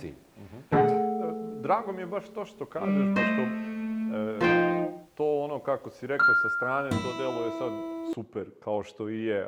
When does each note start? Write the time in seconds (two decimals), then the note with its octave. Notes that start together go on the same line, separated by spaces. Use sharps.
0.72 B2 D3 A3 G#4 F#5
2.78 G3
3.16 A3 C5 D#5
4.41 F3 D#4 C5 G5
6.20 F6
6.91 E4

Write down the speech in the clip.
cilj. Uh mhm. -huh. Drago mi je baš to što kažeš, pošto e, to ono kako si rekao sa strane, to deluje sad super, kao što i je,